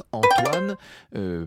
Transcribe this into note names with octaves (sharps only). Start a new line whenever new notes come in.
B4
G5
F4
D5
C5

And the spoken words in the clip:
Marc-Antoine, euh,